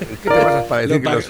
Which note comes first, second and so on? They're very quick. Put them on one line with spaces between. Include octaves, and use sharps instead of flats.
A#4 D5 F4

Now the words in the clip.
eh, ¿en qué te para Lo decir que pa- los...